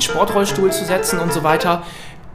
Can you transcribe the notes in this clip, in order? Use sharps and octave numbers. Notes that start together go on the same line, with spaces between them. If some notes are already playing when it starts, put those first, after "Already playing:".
Already playing: A2
F3 A#4
A#3 A4
C#3 G#4
E4
G3
A4
A3 A#4
C#3 A4
A3 A#4
C5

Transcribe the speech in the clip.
Sportrollstuhl zu setzen und so weiter.